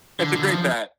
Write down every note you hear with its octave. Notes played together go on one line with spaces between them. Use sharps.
D3
D3
F3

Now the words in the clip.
it's a great bet.